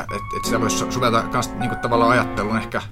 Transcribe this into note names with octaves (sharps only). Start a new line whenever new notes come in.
C#6
F#3 A3 C4
F#5
A#2 C4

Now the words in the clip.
että, että sitä voisi suveta myös niin tavallaan ajatteluun ehkä